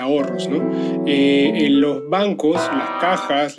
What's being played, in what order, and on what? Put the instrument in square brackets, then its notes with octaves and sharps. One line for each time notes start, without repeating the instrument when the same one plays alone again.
[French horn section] E3 F#3 [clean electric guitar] C5 E5
[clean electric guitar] C4 E4 A4
A3 A#5
A4
[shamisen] E3 [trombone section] F#3 G3 D#4 [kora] B3 C4 B4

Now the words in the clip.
ahorros. ¿no? Eh, en los bancos, las cajas,